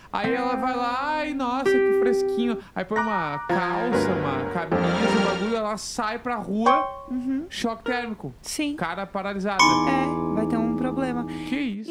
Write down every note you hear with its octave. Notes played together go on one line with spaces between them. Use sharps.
C4
G4
A#5 D6 F#6 A#6
F3 F4 A#5 G#6
G1 D2 F#3 A#4 B4
A#1 F2 G3 A4 A#4 F6
C#5 G5 C6 C#6
A#4
E2 D#4 G#5 B5 C6 D6 C#7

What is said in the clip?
Aí ela vai lá, ai, nossa, que fresquinho. Aí põe uma calça, uma camisa, um bagulho, ela sai pra rua, Uhum. choque térmico. Sim. Cara paralisada. É, vai ter um problema. Que isso?